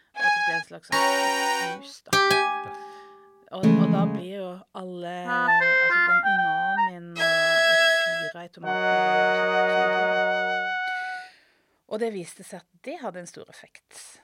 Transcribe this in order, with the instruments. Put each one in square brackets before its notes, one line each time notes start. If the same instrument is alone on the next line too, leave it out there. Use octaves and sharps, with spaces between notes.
[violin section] G#5
[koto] C#4 [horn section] F#4 B4 G5 [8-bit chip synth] A#5
[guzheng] G4
G#5
[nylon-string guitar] C#3 G#3 A3 [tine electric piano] E3 F3
[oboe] B3
A5
C5
F4
F5
G5
G5
A#5
[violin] E5 G#6
[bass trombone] F#3 [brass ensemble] A#4 D#5 [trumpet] F#5